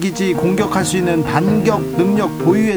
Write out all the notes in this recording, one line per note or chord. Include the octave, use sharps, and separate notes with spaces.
A#3
D#3
D#2
D#2
A#3
D#3
D#2
C3
A#3
D#3
C3